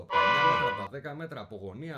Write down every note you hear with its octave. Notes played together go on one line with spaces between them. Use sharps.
B4 D5 B5 C6